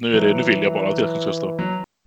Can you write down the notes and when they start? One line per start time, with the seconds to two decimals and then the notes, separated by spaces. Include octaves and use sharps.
0.13 E3 F#3
1.59 F#3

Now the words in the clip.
Nu, är det- nu vill jag bara att Eriksson ska stå.